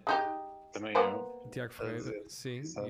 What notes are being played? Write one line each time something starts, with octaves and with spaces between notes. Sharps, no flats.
G#3 D#4 G4
A#3 B3 C5